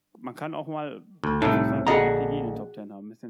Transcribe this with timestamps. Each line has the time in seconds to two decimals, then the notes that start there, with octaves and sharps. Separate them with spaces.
1.24 D2
1.42 C2 A2 D#4 A5
1.87 A#1 D3 F#4 G#4 D#5 A#5